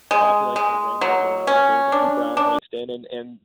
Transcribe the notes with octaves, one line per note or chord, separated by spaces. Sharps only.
G#3
G#3
F#3
C#4
D4
D4